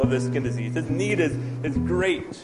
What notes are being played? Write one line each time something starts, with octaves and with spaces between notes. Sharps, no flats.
B2 B3
B2
B2 C#4
B2
C#4
E2 B3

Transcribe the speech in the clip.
of this skin disease. His need is, is great.